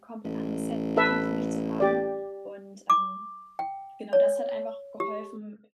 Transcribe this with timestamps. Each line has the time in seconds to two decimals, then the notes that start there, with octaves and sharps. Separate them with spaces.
0.24 A1
0.97 A4 B4 E5
1.80 G4 D5
2.90 D6
3.59 G5
4.13 C#5
5.00 G4